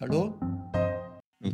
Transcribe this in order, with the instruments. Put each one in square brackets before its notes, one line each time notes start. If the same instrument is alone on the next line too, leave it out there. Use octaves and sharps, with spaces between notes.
[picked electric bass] G2 D#3 G#3
G2 F3 C4
[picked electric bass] G2 F3 C4 [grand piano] C5 D#5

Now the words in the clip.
Hallo. Hallo.